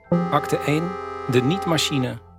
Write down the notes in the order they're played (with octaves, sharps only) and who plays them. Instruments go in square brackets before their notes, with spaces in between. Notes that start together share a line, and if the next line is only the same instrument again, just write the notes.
[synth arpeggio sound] F3 [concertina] C4 G4 G#4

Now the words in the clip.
Acte 1, de niet-machine